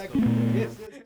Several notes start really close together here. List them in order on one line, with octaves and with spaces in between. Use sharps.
C#4 A3 B3 A#2